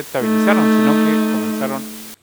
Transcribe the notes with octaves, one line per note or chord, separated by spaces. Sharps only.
A3 D#4